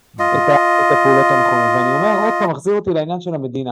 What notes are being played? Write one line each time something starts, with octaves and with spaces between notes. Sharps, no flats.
F4 D#5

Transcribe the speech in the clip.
את, את הפעולות הנכונות. ואני אומר, עוד פעם, מחזיר אותי לעניין של המדינה.